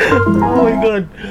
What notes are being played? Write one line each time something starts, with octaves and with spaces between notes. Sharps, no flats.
G2 A#4 C6 F6
F3 G#3 E4
G#5 A#5
C4 E5
G#5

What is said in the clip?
oh my god.